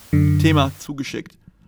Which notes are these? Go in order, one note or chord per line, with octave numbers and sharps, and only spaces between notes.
F#2 D3